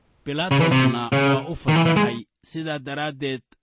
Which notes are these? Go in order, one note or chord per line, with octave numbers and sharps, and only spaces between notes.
C#3
E3
C3
C#3
D#3
E3
E3
G#3